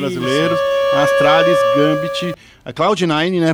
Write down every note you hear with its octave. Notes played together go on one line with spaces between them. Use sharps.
C#5 D5